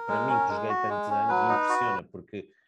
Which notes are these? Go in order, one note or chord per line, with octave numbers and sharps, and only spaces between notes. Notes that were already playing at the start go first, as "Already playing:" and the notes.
Already playing: A#4
G#3
C#4
G#3
F#4
G#3
C#4
F#3 B4
D#4
F#4